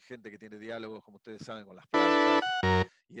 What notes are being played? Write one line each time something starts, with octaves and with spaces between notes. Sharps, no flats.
D4 E4 A4 B4
F#5
F#2 A#4